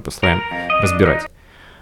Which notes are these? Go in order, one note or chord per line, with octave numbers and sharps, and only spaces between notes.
A#4
F2
D#5
D4
D#4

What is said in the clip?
по слоям разбирать,